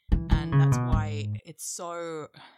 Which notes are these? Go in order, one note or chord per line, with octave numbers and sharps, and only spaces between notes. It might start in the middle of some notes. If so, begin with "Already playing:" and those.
E3
E3
C#3
B2
G#2